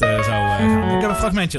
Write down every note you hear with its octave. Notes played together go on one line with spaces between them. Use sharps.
D#5
C#5
G#5
A3
F#3
E5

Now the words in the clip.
eh, zou gaan. Ik heb een fragmentje